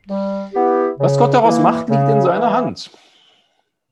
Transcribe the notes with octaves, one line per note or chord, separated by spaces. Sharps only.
G3
B3 E4 G4
C#3
E3 A#3
C#3
E3 A#3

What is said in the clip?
Was Gott daraus macht, liegt in seiner Hand.